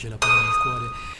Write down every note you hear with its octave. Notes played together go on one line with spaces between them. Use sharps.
D#6